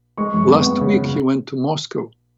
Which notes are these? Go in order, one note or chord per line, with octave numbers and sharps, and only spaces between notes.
G#3 C#6
F#2
B3
B3
C#3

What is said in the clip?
Last week, he went to Moscow